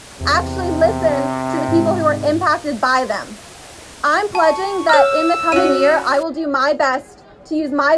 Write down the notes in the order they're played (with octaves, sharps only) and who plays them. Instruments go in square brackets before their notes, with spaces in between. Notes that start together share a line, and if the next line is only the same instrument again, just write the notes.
[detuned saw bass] E2 [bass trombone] C3
[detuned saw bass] G#2
[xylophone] A5 [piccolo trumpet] C#6
[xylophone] C#5 F6 [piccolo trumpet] E6
[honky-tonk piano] C#4 F#4 [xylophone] D#7